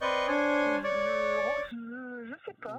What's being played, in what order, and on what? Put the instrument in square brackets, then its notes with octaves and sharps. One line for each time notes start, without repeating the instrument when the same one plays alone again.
[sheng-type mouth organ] C4 B4 D5 D#5 C#6 G6
D4 C5 C#5 G#5
C#5 D5